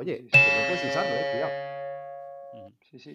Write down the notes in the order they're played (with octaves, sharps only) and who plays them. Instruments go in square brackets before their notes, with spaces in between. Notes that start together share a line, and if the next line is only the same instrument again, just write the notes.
[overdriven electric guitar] C#5 F5 [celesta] E7